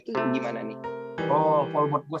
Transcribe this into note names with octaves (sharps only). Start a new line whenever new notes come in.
C3 A3
A#4
D#3 E3 G3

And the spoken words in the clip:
itu gimana nih? kalau kalau buat gue